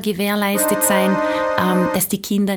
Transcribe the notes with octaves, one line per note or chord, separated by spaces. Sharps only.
D4 D#4 C5 D#5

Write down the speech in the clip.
gewährleistet sein, ähm, dass die Kinder